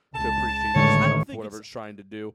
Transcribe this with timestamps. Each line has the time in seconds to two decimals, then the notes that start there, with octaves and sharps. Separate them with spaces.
0.15 C#2 A5
0.76 A1 D3 D#3 G#3 A3 C#5